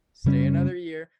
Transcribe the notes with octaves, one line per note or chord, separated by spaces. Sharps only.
F#2 C#3 G3 C#4